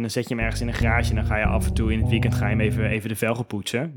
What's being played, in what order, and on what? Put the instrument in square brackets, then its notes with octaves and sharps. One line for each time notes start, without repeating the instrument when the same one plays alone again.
[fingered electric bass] G1
A#1 E2 A#2 A#3
D#1 C#2 G2 F#3
D2 G2 B2